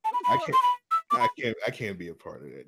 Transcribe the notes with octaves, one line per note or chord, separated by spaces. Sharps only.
A5
B5
B5
C6
B5
E6
D6
B5